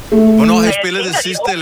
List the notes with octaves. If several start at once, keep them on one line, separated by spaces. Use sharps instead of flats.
A3